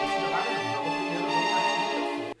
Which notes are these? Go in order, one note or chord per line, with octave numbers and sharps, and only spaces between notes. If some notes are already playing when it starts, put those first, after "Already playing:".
Already playing: A3 D4 G4
A5
A3 D4 F4 G#4 A5
A#5